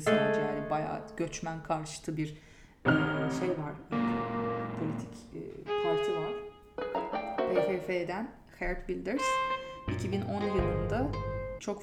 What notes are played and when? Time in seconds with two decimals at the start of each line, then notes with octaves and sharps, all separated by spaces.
0.06 G#3 A3 G#4 A4
2.85 A1 C3 C#4 D#4 F6
3.92 F#2 A#2 A#3
5.66 G#4
6.78 G#4 B4
6.95 E4 G#4 F5 A#5
7.12 A3 D5 F5 G5
7.38 A#3 F#4 C5 E5
7.55 A#4 D5 F5 G5
9.18 C5
9.88 F#2 A#2
10.12 G5
10.41 G#3 G#4 C5
10.58 G1 A2 D#3
11.13 C5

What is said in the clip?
sağcı yani bayağı göçmen karşıtı bir e, şey var e, politik e, parti var. PFF'den Geert Wilders 2010 yılında çok